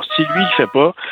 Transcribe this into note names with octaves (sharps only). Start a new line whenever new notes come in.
D#5
E5
F#5
D#5
B4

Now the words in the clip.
si lui il fait pas,